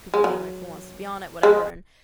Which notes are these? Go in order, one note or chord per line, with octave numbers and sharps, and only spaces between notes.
G#3
F#3
G#3